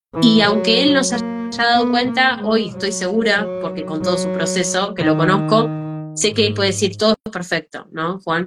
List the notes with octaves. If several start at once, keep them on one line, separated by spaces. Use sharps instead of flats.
E3
F#3
A#3
B3
A#3
G#3
F#3
F#3
F#3
D#3
G#2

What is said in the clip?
Y aunque él no se haya dado cuenta, hoy estoy segura, porque con todo su proceso, que lo conozco, sé que él puede decir todo es perfecto, ¿no, Juan?